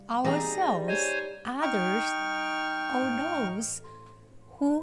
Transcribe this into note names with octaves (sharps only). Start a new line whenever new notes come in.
E3 G3 A#3 C4 D#4 G#4 A#5 A#6
C5 C#5 D#5 G#5
D#4 G5 C#6 F6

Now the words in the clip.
ourselves, others, or those who